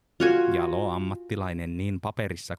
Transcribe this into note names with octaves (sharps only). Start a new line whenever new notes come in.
F4 F#4 G#5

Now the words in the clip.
Jalo ammattilainen niin paperissa